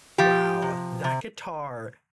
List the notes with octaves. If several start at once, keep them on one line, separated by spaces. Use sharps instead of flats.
F3 G4
C3
C3